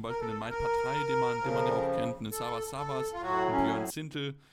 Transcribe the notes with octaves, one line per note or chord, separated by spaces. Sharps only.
A#4
A4
A#4
F2 C#3 F3
A4
A4
F4
A2 F#3 F#4
C#4